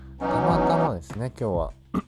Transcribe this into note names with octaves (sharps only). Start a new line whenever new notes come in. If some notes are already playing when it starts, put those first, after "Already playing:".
E3 F#3 B3 C#4 D#4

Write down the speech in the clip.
たまたまですね、今日は